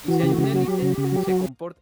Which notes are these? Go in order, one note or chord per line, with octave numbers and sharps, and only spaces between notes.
E3 F#4
C#3 G4
F#4
C#3
G4
F#3 F#4
F#3 G4
C#3 F#4
G4
C#3
F#4
F#3 G4
F#3 F#4